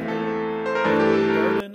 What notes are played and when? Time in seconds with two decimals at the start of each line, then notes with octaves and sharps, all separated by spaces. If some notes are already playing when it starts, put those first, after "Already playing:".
Already playing: E2 E3 A3 C4 E5 F5
0.08 A4
0.66 C5
0.75 A#4
0.84 G2 E3 A3 D4 A4
1.00 G4
1.14 A4
1.30 A#4